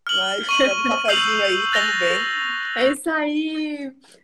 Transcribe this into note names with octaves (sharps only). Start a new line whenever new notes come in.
F6 F#7
C#6 D#7 F#7
E6 G6 C7 F7 F#7
F#6 A6 A#6 F7 G7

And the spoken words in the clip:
Mas um cafezinho aí, tamo bem. É isso aí.